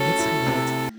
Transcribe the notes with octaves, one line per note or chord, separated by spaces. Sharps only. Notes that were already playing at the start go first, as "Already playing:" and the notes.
Already playing: F#3 C#4 A4
E4
C3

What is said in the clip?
reeds gehoor het,